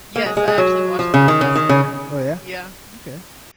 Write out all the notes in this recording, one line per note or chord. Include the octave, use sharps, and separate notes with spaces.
A#3
G#3
G#3
G#3
F#3
F3
C#3
D#3
C#3
D#3
C#3